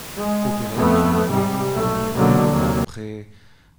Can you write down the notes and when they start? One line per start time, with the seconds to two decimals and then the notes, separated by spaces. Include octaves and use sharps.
0.19 G#3
0.74 F2 A3 B3
1.29 G#2 C3 G3
1.73 B1 A3
2.16 C#2 B2 D3 F#3 A#3
2.51 D#2 C3 F#3 A#3